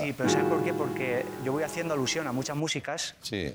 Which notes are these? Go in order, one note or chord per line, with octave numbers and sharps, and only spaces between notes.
A2 D#3 G3 F4 F#4 G#4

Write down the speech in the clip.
Sí, pero ¿sabes por qué? Porque yo voy haciendo alusión a muchas músicas, Sí.